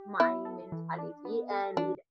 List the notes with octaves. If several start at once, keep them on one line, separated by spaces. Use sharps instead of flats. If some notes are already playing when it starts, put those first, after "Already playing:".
Already playing: G4
B3 E4
A4
E3
D4
B3
A4
E3 D4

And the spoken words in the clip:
my mentality and it